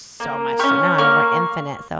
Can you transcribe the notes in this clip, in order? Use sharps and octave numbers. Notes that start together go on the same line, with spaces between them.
A#3
C#4 G4 C#6 F6
A#3 C#6 F6